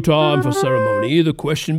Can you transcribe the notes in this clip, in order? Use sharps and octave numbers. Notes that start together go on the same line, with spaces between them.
F4
F#4
D4
G4
C5